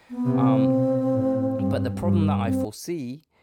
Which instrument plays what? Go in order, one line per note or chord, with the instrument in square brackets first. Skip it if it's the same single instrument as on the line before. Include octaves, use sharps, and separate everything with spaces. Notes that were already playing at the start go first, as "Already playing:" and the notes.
[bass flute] B3
[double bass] C3
[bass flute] C4
[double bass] B2
A2
G2
G2
[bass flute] C4